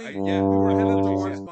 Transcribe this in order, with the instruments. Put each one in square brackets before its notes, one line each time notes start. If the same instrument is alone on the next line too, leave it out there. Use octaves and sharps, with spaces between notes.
[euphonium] G2